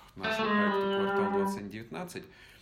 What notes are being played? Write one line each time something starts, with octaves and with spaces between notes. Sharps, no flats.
A3
A3
G#3
G3